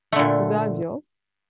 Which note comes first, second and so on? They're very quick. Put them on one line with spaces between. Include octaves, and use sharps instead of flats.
A3 D3 A#2